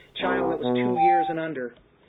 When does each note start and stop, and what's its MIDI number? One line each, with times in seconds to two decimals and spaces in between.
0.21 0.51 36
0.63 0.91 47
0.97 1.29 79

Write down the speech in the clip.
child that was two years and under,